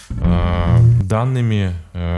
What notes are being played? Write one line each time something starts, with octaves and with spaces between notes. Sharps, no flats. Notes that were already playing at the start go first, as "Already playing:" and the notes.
C3
D3
F3
G3
F3
A#2